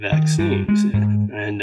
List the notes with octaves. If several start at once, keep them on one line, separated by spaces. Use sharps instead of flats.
D#3
G2
G#3
G#2